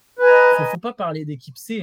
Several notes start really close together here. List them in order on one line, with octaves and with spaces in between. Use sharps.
B4 G#5 A#5 D#5